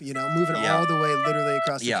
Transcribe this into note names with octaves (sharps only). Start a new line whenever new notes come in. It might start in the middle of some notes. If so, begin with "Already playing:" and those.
E5
D5
E5